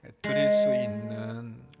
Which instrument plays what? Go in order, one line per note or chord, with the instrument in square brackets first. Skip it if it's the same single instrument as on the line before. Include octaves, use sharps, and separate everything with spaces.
[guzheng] G#3